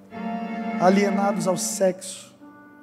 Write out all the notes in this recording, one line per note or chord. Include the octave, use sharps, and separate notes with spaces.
F#3 G3 A3 A#3 A4 F5